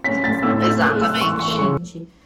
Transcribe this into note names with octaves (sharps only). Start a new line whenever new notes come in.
C#4 B6
A6
A2 E6
E6
A3 F#6
E6
E3 C#6
C#6
C#3 C#6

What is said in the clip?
A gente começar a fazer Exatamente. isso diferente.